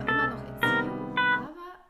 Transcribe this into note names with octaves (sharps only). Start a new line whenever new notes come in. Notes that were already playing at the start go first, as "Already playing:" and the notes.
Already playing: C2 B2 G#3 C#4
A4
C3 D#3 G3 B3 A#4
B4